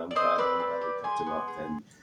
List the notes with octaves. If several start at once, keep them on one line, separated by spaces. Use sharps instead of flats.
D5
C4 C5 D#5
C4 B4 D5
C4
G4
G#4 G#5 C6
B3
G#4